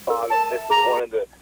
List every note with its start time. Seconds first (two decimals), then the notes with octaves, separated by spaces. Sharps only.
0.10 A#4
0.30 G#5 A5
0.50 E5
0.70 G#4 A#5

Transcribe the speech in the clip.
bottom. This is one of the